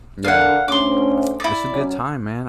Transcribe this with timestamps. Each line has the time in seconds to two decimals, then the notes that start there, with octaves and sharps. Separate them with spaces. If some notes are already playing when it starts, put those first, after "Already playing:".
0.24 D3 D4 A#4 F5 F#5
0.68 D2 C#4 C6 D6
1.40 E4 D5
1.72 F#3 C#4